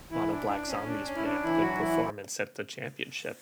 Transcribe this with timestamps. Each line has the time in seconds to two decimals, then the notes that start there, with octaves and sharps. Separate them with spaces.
0.11 E3 E4
0.30 D4
0.48 D4
0.68 C#4
0.86 D4
1.05 C#4
1.16 E4
1.25 D4
1.43 E3 E4
1.61 F#3 F#4
1.80 E3 E4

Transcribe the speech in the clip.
mono black zombies putting up a good performance at the championship.